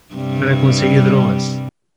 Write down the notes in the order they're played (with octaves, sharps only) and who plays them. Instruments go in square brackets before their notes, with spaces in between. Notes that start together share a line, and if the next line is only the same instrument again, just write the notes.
[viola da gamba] G2 C3 G3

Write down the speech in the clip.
para conseguir drogas.